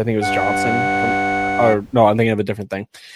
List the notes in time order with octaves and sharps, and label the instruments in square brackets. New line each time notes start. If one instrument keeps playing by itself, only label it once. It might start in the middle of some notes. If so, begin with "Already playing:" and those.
[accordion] G2 F#5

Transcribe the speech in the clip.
I think it was Johnson. If I'm or no, I'm thinking of a different thing.